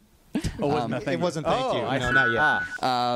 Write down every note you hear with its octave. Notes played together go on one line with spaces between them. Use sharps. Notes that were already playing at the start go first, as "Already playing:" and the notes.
E6 F#6 G#6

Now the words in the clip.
Oh, wasn't that thank it wasn't thank Oh, you. I no, see. not yet. Ah.